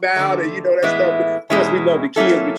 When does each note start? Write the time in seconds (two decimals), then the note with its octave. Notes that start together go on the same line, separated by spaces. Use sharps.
0.16 F2 D3 F3 A3
0.82 A2 E3 G#3 B3 E4
1.50 E2 B2 G#3 C#4 E4
2.16 F#3 A#3 C#4 E4 A4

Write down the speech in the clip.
down and you know that stuff. Of course, we love the kids, but